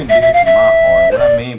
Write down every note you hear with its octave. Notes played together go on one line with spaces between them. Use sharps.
E5
E5
F5
E5
C5
D5